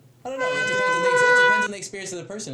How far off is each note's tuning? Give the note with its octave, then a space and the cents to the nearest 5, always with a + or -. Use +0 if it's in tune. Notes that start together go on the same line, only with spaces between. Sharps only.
B4 +40
B4 -5